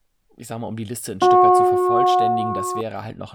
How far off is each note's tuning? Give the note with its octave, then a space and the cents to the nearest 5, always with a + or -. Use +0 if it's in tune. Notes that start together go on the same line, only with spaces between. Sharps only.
F#4 -30